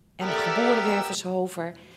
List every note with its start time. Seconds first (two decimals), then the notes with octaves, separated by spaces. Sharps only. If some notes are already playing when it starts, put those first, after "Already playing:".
0.22 B3 G4 A4 A#4 D5 E5
0.76 E6